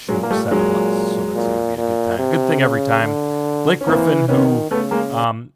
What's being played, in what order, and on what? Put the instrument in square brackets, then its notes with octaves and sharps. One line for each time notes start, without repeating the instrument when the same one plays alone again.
[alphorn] A#2 [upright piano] F#3 G#3
[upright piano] A#3
G3 A3
F#3 G#3
[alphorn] A#2
A#2
C3
C#3
D3
[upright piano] C#4
[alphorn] E3 [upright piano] A#3 C4
[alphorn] D#3 [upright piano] B3 C#4
[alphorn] C#3 [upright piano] A3 B3
[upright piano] G#3 A#3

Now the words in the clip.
shoot seven less. So that's going to be a good time a good thing every time. Blake griffin who Um,